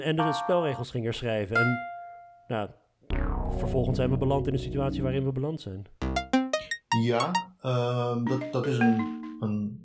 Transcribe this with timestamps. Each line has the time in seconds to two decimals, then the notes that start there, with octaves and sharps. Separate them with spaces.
0.19 F5 A5 A#5 C#6 D6 G6
1.55 F5
3.10 D1 B1 F#2
6.02 C2
6.16 F5
6.33 C4
6.53 D#5
6.71 A#6
6.92 A#5
7.20 C#6
7.35 A#5
8.27 D4
8.41 D#5
8.64 A4
8.81 A#3
8.99 D#4
9.23 D#4